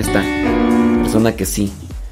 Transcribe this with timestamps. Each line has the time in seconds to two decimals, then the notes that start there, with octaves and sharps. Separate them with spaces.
0.03 D4 F#4
0.43 A#2 A#3 B3